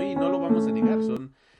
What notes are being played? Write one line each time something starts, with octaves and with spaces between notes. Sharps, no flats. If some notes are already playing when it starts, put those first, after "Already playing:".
Already playing: C#4
C#4
A3
A3